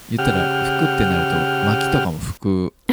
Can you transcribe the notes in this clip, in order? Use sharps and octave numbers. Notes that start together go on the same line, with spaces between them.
C#3 G4 F#5 G5 F6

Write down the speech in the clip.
言ったら服ってなると脇とかも服